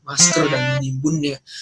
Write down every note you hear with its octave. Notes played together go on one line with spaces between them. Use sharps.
F3
E4
D#3
D4